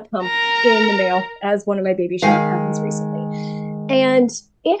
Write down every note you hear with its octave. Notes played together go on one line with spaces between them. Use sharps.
A#4 A#5
D#3 G#3 F5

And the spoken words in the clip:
pump in the mail as one of my baby shower presents recently, and it